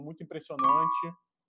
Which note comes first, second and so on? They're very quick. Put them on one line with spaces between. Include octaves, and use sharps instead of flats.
D6 C#6 B5